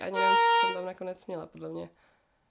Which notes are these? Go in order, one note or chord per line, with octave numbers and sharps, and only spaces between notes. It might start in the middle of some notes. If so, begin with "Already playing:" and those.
A#4